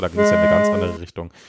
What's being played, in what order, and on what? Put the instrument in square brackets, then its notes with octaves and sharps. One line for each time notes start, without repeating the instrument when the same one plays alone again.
[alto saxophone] G#3